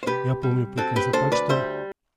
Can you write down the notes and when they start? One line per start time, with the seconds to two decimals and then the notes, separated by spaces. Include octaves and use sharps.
0.03 C5
0.06 C3 G4 B4
0.43 G3
0.77 C4 F#4 A4
0.96 G4 B4
1.13 D2 A4 C5
1.32 B4 D5
1.49 G3 C5 E5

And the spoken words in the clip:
я помню прекрасно. Так что